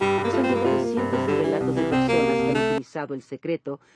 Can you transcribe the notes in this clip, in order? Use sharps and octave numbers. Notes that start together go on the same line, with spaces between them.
G2 G3
G2
A#3
A3 F4
C4
G2
A#3
C3 F4
A#3
G2 C3
G2 C3
D3 G3
E3 G3
C2
C3 E3
C2 C4
C3 A#3
C3
C2
A3